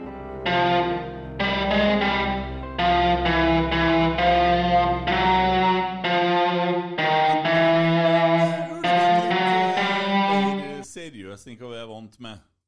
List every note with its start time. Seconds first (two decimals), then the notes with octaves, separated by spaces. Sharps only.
0.46 F3
1.40 G3
1.71 G#3
2.01 G3
2.79 F3
3.25 E3
3.72 E3
4.18 F3
5.08 F3
5.12 F#3
6.04 F3
6.98 D#3
7.45 E3
8.84 F3
9.31 F#3
9.77 G3